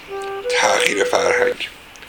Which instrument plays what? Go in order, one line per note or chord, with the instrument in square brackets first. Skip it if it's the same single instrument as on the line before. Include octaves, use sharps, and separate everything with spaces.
[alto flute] G4
B4
C5
B4
G#4
B4
B4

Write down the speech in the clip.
تغییر فرهنگ.